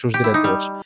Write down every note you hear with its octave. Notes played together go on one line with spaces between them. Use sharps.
G4
E4
D#4
G3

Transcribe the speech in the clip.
seus diretores?